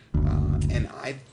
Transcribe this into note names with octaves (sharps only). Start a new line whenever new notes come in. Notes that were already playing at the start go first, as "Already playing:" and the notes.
F#1 D2